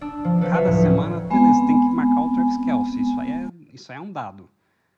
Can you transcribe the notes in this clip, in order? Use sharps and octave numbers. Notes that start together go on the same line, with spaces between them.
D4 E6
F3
F3 F#3 C4 A4 B4
C#4 F4 F#4 B4 E5
D2 A2
C4 C#4 B4
G#3 B3 C4 G#5